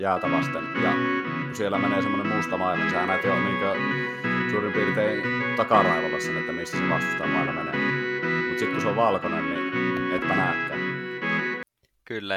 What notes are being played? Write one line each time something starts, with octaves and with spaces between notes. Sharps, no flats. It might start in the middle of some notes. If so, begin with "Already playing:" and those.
E4
C#3 E3 B3 C#4
E4
E4
B2 G#3 B3 C#4 F#4
C#3 E3 B3
B2 B3 C#4
E3 B3 E4
E4
E3 G#3 B3 E4 G#4
F#4 B4
G#4 C#5
B2 F#3 B3 G#4 C#5
C#3 G#3 B3 F#4 B4
F#4 B4
B2 F#3 B3 E4 G#4
F#4 B4
G#4
C#3 F#3 B3 F#4 B4
F#4 B4
B2 B3 F#4 B4
G#4 C#5
E3 G#3 B3 F#4 B4
E3 B3
C#3 F#3 B3 E4 G#4
C#3 E3 G#3 B3 C#4 F#4
E4
C#3 G#3 B3 F#4 B4
E3 B3 F#4 B4
C#4
C#3 E3 B3 E4
E3 G#3 B3 E4
C#4
C#4 F#4
B2 F#3 B3 C#4 F#4
C#3 E3 B3 E4 G#4
C#3 F#3 B3 F#4 B4
E3 G#3 B3 G#4 C#5
F#4 B4